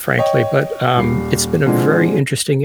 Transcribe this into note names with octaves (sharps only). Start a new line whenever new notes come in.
C#5 D#5 G5
D#1 G3 C7
A#2 D3 E3 F3 G#3 C4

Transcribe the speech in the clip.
frankly. But um, it's been a very interesting